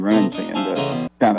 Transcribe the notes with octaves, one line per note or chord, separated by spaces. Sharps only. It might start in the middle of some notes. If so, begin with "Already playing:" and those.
C3 A3 B3 A5 A#5
D4 D#4
C5 D5 E5 F5 G#5 A5
C#3 E3 G#3 A3 F#4 A#5
A1 B2